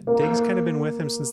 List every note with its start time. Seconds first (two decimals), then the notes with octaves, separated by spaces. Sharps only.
0.07 A#3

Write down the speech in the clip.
Diggs kind of been with him since